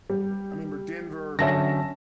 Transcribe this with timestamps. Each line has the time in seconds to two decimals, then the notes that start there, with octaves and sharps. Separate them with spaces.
0.10 G3
1.39 D3 F#3 C#4 E5 A5 A#6